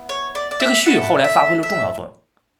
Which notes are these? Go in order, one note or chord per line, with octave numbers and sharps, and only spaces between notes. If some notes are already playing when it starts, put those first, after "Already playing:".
Already playing: B3 E4
C#5
D5
D5
E5
A3 E4 A4 F#5
E5
E5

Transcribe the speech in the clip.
这个序后来发挥了重要作用。